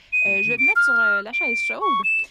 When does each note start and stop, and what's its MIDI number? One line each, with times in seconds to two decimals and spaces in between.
0.13 0.55 99
0.58 0.72 98
0.76 1.18 89
1.33 1.73 98
1.81 2.02 85
2.04 2.22 100